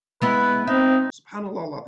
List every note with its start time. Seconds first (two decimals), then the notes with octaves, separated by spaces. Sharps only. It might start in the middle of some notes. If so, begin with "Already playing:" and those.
0.22 G#3 B3 E4 B4
0.67 C4 D#4 E5